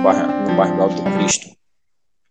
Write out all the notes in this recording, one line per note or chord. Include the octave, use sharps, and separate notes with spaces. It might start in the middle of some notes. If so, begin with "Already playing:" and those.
Already playing: C4
D4
C4
F3
G3
F3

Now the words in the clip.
bairro, no bairro do Alto Cristo.